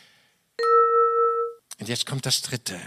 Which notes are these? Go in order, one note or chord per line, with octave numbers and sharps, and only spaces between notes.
A#4 E6